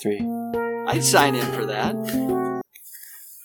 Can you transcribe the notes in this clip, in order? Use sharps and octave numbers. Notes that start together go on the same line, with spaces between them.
A#3
A#4
C3
G#4
G4
A3
C4
F#4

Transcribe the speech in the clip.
three. I'd sign in for that.